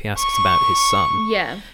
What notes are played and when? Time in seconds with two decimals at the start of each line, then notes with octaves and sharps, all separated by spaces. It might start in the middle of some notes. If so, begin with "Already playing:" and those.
0.17 C#6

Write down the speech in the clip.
He asks about his son. yeah.